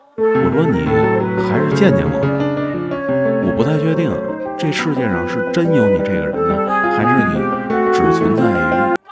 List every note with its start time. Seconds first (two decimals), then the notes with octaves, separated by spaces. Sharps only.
0.17 A3 A4
0.35 C3
0.52 C3 A#4
0.62 A4
0.69 C3 A#4
0.86 A2 A4
1.03 F#3
1.11 C5
1.20 F#3 B4
1.38 F#3
1.54 A3 C5
1.71 C#3 C5
1.89 C#3 C#5
2.06 C#3 C#5
2.23 C#3 D5
2.40 D4
2.57 D4 D#5
2.74 F3 D5
2.91 C#4 C#5
3.09 C3
3.25 A3
3.43 C#4
3.59 A3 C5
3.76 A3
3.94 F#3
4.11 C#4
4.28 D#4
4.45 G4
4.62 F#3
4.79 B3
4.96 C4 B4
5.13 F3
5.30 F3
5.47 C4
5.64 G3 B4
5.82 D#4
5.98 G3 B4
6.16 G3
6.33 C4 A4
6.50 G3
6.55 A4
6.67 C4 G#4
6.84 F4
7.01 B2 G#4
7.18 G#3
7.35 C4 G4
7.52 C4
7.69 A3 F#4
7.86 A3
8.04 E3
8.19 A3 D#4
8.28 E4
8.38 C4 F4
8.55 C4
8.72 C4